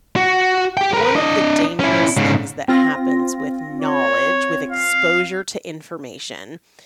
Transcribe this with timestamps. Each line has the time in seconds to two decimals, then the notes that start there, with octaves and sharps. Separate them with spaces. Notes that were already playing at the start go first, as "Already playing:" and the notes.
0.16 F#4
0.77 G4 G5
0.93 A#4 B4
1.15 D4 D#5
1.80 C#4 E4
2.17 G#2 C#3
2.68 C4 F4 A#6
3.81 C#5
4.71 F5